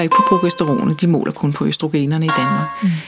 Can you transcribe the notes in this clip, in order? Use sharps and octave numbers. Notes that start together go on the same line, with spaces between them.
C5
C#5 F5 A#5